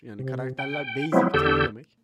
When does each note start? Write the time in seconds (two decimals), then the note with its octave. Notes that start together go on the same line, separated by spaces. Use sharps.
0.19 C3
0.59 G5
1.12 F3 F#3 G#3 B3 C4 E4
1.34 E2 D3 G4 A4 E6 G6